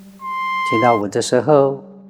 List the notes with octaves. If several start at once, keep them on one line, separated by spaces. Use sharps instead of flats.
C6